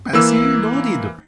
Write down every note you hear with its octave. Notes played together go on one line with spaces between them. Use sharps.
E3 A#3 E6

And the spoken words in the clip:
parece dolorido.